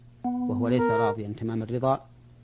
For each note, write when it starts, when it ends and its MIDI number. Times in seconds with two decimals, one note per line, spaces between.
0.25 0.89 59
0.78 1.11 70